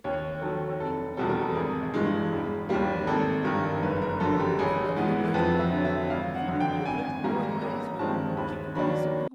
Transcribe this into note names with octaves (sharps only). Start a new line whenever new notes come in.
D#2 C#5
D#3 F#3 A4
F1 A4
E2 B2 G3 A4
A#4
A4
G#1 G#4
G2 E3 G#3
E1
D#2 D#3 G3 A#3
G#1 A4
G2 D#3 A#4
F#1 B4
A#4
F#2 D3 A4
G4
A1 G#4
G#2 E3 G#3 B3
F2 B4
E5
D3 F#3
E5
G#1 F5
F#5
F#2 D3
G5
G#1 G#5
G#5
G#2 D#3 G3 A#3 A#5
A#5
A1 A#5
A#5
G2 D#3 G#3 C4 A5
D#2 B5
D#3 F#3 A#3 D4 B5